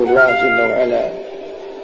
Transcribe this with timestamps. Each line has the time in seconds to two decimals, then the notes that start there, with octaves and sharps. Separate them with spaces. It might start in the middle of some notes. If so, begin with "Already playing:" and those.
0.06 F#5
0.17 F6
0.27 F5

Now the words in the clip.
الله جل وعلا